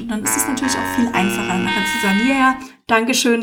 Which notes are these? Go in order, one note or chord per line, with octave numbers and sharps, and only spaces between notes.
A2
F#2
A#2
D#4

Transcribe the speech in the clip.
Und dann ist es natürlich auch viel einfacher, nachher zu sagen, ja, yeah, danke schön,